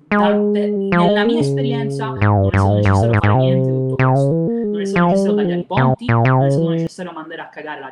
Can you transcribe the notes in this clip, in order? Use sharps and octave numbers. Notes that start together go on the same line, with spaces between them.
G#3
G3
F3
G#3
A#3
C#3
C3
G2
G#2
G2
G2
G#2
G2
A#2
G#2
G#2
C3
C3
C#3
E3
A#3
G#3
G3
F3
G3
G#3
F3
C3
A#2
C3
C#3
E3